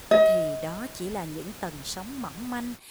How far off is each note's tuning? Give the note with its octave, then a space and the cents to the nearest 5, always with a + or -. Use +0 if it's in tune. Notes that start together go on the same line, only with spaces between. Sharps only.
D#5 +35